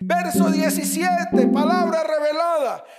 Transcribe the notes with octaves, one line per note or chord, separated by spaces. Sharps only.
F#3
F#3 G3 C#4
G3 A3 B3 C4 F4 G4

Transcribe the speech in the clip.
Verso 17, palabra revelada.